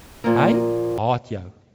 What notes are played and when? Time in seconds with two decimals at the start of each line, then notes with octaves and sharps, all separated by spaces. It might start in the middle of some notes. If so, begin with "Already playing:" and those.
0.24 A#2 F3 A#3 A#4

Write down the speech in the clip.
hy haat jou.